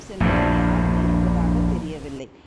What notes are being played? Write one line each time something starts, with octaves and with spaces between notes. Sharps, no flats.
A#1 E2 G2